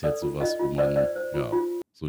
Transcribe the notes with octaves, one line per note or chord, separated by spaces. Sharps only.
A4 D5
F4
F4 D#5
F4
C5 D5
C5 D5
C5
F4
F4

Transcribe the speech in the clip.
jetzt sowas, wo man ja so